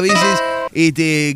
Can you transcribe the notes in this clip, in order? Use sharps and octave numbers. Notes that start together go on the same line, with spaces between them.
D#5
E4
C5